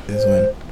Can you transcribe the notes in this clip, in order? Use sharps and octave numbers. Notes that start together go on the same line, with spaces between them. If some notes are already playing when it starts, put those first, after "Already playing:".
C5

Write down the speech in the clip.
Is when